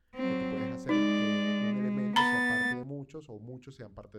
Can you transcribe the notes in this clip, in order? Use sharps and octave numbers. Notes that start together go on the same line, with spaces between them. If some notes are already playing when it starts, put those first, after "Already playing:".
F#3 C4
G#3 D#4 D5
B3 A#5 B5 A6